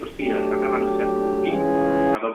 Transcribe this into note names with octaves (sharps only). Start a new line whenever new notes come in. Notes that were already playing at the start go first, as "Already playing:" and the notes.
F#3 A3 D4 G4
E3 G#3 C#4 F4 G#4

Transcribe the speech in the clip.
bersih ya, karena manusia sendiri kalau